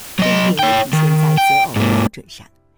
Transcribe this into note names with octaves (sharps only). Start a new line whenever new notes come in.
F#3 D#5
C#5 G5
D#3
G5
G#2 A#3